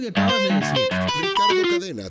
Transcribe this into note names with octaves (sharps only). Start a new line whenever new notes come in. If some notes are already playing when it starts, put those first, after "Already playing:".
G2
C5
G2
D2
C5
F#2
B4
G4
B5
F#4
F4